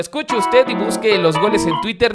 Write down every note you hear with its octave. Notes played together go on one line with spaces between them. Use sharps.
E4 F#4 B5 E6
F#3 A3 C4 D#4 E4
A4 B4 D5
A4 D5 D#5 A5 B5
A#3 E4
F5 B5 C6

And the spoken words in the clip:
Escuche usted y busque los goles en Twitter.